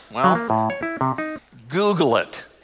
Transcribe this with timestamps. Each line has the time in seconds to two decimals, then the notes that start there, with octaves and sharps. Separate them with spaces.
0.24 F#3
0.35 A#3
0.50 A2
0.70 C#5
0.83 E4
1.01 C3
1.18 D#4